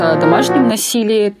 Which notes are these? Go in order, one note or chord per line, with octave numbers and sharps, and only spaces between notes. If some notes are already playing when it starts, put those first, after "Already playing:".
Already playing: A#2 F3
A#4
G#4
F#4